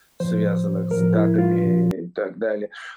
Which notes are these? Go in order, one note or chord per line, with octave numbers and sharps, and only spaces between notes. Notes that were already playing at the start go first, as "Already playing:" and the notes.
A2 F3 C5
A2 F3 A#4
E4
F4
A#2 F3